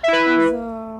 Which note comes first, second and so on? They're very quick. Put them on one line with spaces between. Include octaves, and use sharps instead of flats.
E5 E4 B4